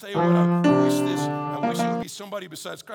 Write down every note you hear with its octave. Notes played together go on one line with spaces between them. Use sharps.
F3
C3 D4
D3
F3 A#3
A#3